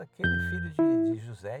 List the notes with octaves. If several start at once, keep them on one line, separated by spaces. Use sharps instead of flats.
F2 G6
E4